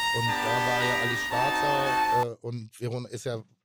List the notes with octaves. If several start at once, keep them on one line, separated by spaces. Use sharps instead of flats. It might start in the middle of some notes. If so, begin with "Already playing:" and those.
Already playing: A#5
B3 D4 G4 A5
A#5
C4 D#4 F#4 A5
A5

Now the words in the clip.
Und da war ja Alice Schwarzer äh, und Verona ist ja